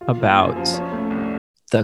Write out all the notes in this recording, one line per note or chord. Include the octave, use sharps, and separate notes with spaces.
F4
A#3
F#2
F3
C#4
A3
C2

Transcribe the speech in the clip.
about the